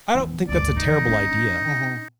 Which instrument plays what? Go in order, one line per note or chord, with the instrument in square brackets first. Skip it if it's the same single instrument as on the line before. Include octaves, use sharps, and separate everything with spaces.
[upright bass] E2
[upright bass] D2 G2 [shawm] D5
[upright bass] E3 [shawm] D#4
[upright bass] C#4 D4